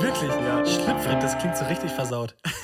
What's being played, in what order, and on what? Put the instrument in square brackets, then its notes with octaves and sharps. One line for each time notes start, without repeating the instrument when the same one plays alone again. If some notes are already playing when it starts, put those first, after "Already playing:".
Already playing: [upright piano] D3 F3 D4 [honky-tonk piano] A4 C5
[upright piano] D2
[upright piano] D3 [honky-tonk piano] D5
[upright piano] D4
F3
D2
C3